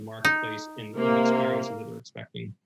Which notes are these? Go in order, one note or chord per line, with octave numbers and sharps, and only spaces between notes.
D#4
C3 A#3